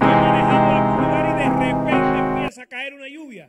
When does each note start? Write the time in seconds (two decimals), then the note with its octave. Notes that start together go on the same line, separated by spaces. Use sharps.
0.01 C3 E3 G#3 C4 D#4
0.48 C3 E3 G#3 C4 D#4
0.96 C3 E3 G#3 C4 D#4
1.43 C3 E3 G#3 C4 D#4
1.91 D#3 G#3 C4 F#4 C#5